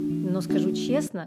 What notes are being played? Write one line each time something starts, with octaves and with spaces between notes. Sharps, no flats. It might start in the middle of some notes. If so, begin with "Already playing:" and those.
Already playing: E3 A3 D4 F#4
E3
A3 D4 F#4
E3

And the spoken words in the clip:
Но скажу честно,